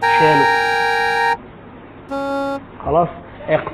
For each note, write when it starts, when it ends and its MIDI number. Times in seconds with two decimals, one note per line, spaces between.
0.02 1.33 70
0.02 1.33 79
0.02 1.33 80
0.02 1.33 82
2.10 2.56 61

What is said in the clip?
شالوا خلاص؟